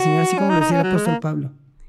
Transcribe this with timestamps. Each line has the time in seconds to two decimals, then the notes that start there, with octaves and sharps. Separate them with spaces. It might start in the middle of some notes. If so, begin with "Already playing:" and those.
Already playing: F#4
0.38 C#4
0.50 D#4
0.61 D#4
0.72 C#4
0.83 F#3
0.95 G#3
1.06 A#3